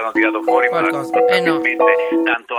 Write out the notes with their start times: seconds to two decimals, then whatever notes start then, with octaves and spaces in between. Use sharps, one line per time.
0.15 E4
0.48 B4 F#5
0.80 E4
1.14 B4 F#5
1.46 E4
1.79 B4 E5 A5 C#6
2.12 E4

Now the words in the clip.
hanno tirato fuori, qualcosa. ma probabilmente eh no. tanto